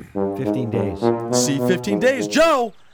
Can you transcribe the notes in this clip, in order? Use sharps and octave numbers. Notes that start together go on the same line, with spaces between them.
G2
G#2
G2
A#2
B2
B2
G#2
G#2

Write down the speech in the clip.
15 days. C, 15 days. Joe,